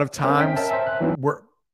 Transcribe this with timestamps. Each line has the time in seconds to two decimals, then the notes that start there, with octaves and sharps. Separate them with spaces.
0.23 C4 C#4 A#4 C5 E5
0.38 C#5 D#5 G5 B6
0.56 A#4 E5 A5
0.69 C5 E5 G#5
0.87 F#6
1.00 E3 F#3 B3 C4 D4 D#4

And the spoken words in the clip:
of times we're